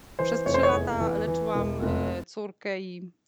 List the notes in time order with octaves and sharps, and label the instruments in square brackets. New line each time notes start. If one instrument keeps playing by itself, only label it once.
[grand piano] E3 C5
F1 C#5
C5
C#5
E2
E3
E3
E1
F1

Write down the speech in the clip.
Przez trzy lata leczyłam e, córkę i